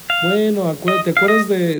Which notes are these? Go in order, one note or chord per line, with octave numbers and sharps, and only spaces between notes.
F5
D#5
F5
D#5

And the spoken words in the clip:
bueno, ¿te acuerdas de,